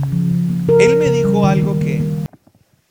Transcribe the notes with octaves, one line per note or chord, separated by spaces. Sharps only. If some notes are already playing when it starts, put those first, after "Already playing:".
Already playing: C#3
F3
C#3
A#3
C#3 A#4
C#3
C#3
G3
D#3
A#3
A#3
A#3